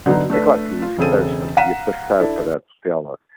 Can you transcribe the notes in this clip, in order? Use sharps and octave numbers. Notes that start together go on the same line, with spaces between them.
D3 F#3 B3 D#4
A3 D4 A4 B4
F4
E1 C#3 C4 G#4 A4 D#7
F5 F#5 A#5 B6 D#7 E7
D4 E4 A4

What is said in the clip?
É claro que o secretário de Estado podia passar para a tutela